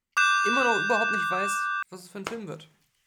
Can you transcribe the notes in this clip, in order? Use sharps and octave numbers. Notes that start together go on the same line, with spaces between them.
D6 F#6 G6 E7